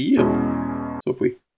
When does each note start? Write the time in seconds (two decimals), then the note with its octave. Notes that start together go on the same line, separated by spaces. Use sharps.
0.17 E2 B2 G#3 C#4 E4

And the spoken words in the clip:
yield. So if we